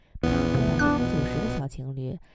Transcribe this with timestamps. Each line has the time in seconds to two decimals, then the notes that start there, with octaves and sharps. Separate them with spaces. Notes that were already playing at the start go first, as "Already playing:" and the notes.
0.23 A#1 E2 B3
0.55 C3 A3
0.79 D4 F#6
0.98 B2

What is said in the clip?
班上百分之九十的小情侣